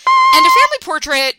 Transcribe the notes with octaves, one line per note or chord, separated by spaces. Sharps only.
C6